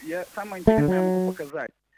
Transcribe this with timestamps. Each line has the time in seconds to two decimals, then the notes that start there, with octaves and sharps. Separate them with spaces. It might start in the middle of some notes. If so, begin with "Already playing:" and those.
0.67 A3
0.78 D3
0.88 F#3